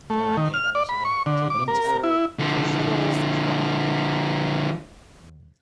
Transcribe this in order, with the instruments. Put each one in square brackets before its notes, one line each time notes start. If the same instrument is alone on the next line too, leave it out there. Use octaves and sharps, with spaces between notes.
[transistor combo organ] A3
D#3
F6
D5
B5
C#6
D3
D6
A#4
E4
[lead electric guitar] D3 F3